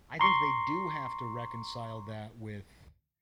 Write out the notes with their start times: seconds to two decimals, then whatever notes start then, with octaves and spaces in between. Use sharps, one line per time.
0.20 A#5 C6 C#6